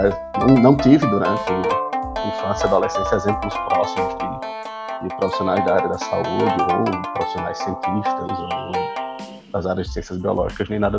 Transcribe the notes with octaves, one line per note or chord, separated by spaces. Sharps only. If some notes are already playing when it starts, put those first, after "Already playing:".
Already playing: E5
E4
C4
D5
E5
E4 F5
F3 E5
F3 D5
A3 C5
D3 A#4
A#4
D3 C5
C4
A3
D3
E3 E5
E3
D5
E3
C4
E4
E3 F4
C4 G4
A4
C3 A#4
C3
A3
A3
C3
C3
A#4
A3 C5
C4
A#4
C4
A3 E4
A3
A#4
C4 A4
G4
G3 F4
E4
D4
F4
G3
A4
E3
C3
G3
C4
C4
C3
G3 A#4
C3